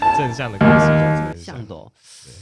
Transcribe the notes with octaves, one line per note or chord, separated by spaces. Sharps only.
A5
D#2